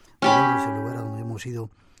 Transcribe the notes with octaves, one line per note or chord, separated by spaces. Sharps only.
C#4 G4 B5